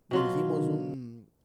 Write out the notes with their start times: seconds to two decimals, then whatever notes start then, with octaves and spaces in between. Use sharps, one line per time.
0.11 B2 F#3 F4
0.48 D#3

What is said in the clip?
Dirigimos un,